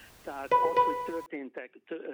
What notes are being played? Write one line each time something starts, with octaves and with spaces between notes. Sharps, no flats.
B4
B4